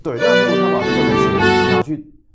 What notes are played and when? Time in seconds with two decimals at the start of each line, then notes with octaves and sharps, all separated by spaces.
0.20 B2 F#3 B3 B4 D5
0.49 G4
0.79 D2 C3 G3 B3 E4 F#4 A4
1.09 G4
1.38 G2 F#3 B3 F#4 A4